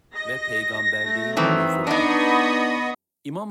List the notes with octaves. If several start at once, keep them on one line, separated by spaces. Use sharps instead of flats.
D#5 A#6
A3
D#3 E3 F#3 C4
B3 D4 D#4 D#5 B5 C#6 D#6